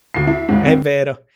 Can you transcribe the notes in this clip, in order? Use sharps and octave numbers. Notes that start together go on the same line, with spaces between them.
D2 C7
E4
G#1 D#2 G#2
C4